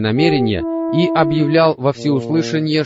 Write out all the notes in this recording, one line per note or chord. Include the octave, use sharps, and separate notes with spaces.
G4
E4
A#2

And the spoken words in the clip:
намерения и объявлял во всеуслышание,